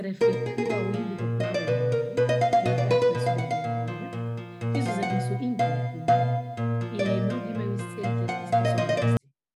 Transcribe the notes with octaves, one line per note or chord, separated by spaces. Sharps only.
B2 A#4
A#4
G#4
G#4
A#4
A#2 G#4
F3
A#2
F3 D#5
D5
B2 B4
A#4
B2 B4
D#5
F5
F5
B2 D#5
D5
B4
B4
B2
F5
F#5
F5
A#2
F3
A#2
F3
A#2
F#5
F3 F5
F#5
B2
B2 F5
B2 F5
A#2
F3
D5
A#2 D#5
F3
A#2
F3
A#2 F5
F3 F#5
A#2 F5
D#5
F3 D#5
D#5
D5
A#2